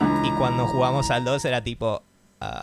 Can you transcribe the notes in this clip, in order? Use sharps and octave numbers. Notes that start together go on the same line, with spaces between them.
C#2 E3 D4 A#5